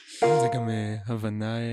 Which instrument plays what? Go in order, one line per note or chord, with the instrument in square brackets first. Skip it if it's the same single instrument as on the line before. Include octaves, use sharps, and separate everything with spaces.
[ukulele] F4 A#4 F5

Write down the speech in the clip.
זה גם הבנה